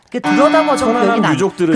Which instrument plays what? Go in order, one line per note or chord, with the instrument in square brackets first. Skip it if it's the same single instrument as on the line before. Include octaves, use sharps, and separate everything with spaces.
[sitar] D3 F#3 F#4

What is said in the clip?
들여다보던 기억이 천안함 나. 유족들은요.